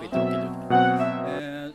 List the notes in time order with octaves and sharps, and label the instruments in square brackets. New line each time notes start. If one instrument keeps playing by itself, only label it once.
[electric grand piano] B2 F#3 C4 [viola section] E5
[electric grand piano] B2 F#3 C4 [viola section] F#5
[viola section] E5